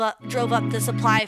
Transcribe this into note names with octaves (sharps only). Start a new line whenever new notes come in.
B2 G#3 C#4 E4 C#6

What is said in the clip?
up drove up the supply